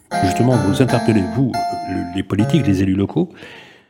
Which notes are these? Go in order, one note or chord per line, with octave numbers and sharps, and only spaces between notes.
F3 G#3 F5 G5
C#2 C3 D4 A4
A3 A#3 G5 G#5
F5 A5
C#3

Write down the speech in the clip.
justement vous interpeller, vous, le- les politiques, les élus locaux.